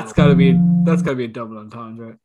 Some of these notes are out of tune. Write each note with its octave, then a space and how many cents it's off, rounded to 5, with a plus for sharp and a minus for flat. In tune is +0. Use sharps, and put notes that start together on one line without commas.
D3 +25 F3 +0